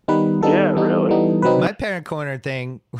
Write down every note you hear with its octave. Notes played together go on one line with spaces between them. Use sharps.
D#3 G3 B3 D#4 B4
D#3 G3 B3 D#4 A4
E3 G3 B3 D#4
E3 G3 B3 D#4
C3 F#3 C4 D#4 B4